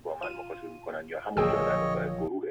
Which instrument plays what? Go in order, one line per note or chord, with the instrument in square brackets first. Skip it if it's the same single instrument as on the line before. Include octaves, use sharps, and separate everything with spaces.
[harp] F4 [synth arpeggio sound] D#7
[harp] A#1 [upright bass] D3 F#3 [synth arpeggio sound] G#4 G5 E6 [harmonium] C#5 D#5